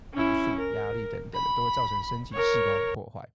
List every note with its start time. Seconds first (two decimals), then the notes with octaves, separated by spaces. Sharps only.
0.13 C#4 E4
0.58 A#4
1.34 B5
2.33 A#4 C#5